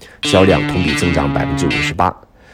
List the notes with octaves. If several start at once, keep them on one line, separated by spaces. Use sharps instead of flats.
D3
D3
C#3
D3
C#3
D3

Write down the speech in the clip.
销量同比增长百分之五十八。